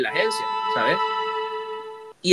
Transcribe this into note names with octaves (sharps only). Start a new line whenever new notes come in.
A4 B5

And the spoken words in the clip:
la agencia, ¿sabes? y